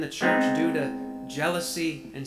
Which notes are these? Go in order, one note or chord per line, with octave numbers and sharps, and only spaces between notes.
G#3 B3 C4 D#4